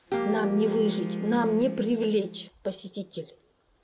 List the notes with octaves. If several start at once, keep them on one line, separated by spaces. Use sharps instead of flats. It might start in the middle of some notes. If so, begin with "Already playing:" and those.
F3 G#3 A#3 G4